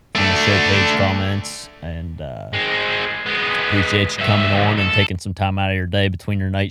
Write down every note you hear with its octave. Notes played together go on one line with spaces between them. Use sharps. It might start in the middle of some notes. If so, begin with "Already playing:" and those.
A3 D4
G#3 C4
G#3 B3
G2 E5
D#2 G#2
A4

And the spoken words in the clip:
on the show page comments and uh, appreciate you coming on and taking some time out of your day between your night